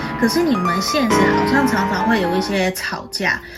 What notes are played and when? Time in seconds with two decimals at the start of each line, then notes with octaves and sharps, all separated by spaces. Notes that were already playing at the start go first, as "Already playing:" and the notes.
Already playing: D#2 C#3 E3 A3 B5
0.55 D#6
0.65 D6
0.88 D6
1.10 F#2 D#3 G#3 B5
1.33 A#5
1.56 A5
1.78 A#5
2.01 A5
2.24 G#5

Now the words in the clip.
可是你们现实好像常常会有一些吵架，